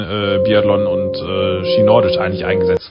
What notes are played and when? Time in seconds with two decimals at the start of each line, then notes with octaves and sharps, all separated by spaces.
0.16 F#2 C#3 G#3 C5
0.73 C5
1.31 F2 D#3 F#3 C5
2.45 G#2 F3 A#3 D#4 A#4